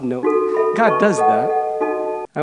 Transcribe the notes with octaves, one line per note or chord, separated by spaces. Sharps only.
D#4 F#4 A4
A4 E5 B5
B4 D#5 A5 C#6
A4 D#5 F#5
A4 D#5 F#5
D#4 F#4 A4 D#5 A5